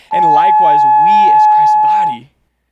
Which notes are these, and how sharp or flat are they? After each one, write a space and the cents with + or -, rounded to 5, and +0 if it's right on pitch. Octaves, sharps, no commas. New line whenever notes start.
G#5 +45